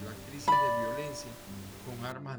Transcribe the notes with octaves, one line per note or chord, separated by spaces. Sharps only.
D5 B5